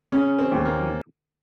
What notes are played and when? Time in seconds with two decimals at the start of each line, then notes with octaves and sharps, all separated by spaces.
0.12 C#3 C#4
0.39 C4
0.52 D#2
0.65 A#3